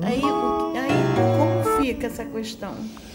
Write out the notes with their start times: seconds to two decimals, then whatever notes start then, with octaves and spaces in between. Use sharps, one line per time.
0.23 G#4 C#6
0.89 B1 C3 G#3 F4
1.16 A2 A#3 F#4
1.65 A4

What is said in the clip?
Aí, o, aí como fica essa questão?